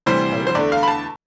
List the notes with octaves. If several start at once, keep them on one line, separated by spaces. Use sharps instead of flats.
D2 C3 E3 G3 C5
C5
E2 D3 A3 D5
F5
B5
A5